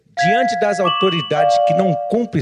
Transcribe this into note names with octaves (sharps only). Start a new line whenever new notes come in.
F5 G#6 B6
C#6 D6 E7 F#7
D5 F5